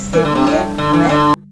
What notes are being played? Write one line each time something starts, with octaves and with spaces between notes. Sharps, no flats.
E3
D3
C3
A2
D3
E3
D3